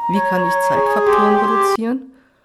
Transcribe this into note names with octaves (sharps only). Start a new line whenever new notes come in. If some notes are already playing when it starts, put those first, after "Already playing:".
Already playing: A#5
C#5
C#5
G#4
G4 C6
G4